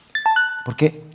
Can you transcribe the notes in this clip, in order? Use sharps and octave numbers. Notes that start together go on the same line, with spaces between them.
A6
A5
F#6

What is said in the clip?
Porque